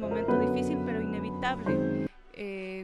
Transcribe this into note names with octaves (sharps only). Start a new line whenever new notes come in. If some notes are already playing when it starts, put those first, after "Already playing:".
Already playing: F2 C#3 C5 D#5 E5
A#4
F#2 D3 F#3 B3 B4
F#2 D#3 G#3 C4 C5